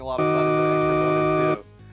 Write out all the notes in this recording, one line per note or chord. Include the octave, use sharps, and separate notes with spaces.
D#3 F#4 D#5 D6